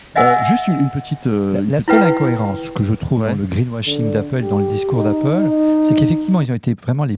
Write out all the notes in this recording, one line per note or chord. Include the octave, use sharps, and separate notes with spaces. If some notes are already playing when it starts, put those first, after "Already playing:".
D#5 E5 F#5 G#5 E6
E4 F4 B4 G5
D3
G4
D#4
D#4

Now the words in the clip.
Euh, juste une, une petite. euh, La, une la seule incohérence que je trouve Ouais. dans le greenwashing d'Apple, dans le discours d'Apple, c'est qu'effectivement, ils ont été vraiment les